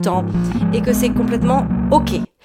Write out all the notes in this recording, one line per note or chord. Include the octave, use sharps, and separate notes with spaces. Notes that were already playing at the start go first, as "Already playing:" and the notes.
Already playing: F3
G#2
A#1 F3
G#2 A#3
F3 G#3
A#1
G#3 B3
A#1
B2 G#3 B3
C#2
F3 G#3
B2
F#3 A#3
C#2
C#2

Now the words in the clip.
temps et que c'est complètement ok.